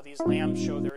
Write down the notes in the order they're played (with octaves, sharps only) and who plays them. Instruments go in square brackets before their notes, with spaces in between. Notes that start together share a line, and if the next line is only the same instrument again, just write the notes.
[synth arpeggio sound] E4
[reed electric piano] A#2 G3 C4 D#4 [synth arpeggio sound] F4